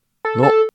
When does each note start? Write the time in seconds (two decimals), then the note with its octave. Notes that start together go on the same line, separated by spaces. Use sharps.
0.25 A4
0.43 A4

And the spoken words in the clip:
の